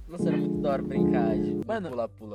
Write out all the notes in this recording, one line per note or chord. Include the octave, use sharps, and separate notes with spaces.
D3 F3 G#3
D3 F3 G#3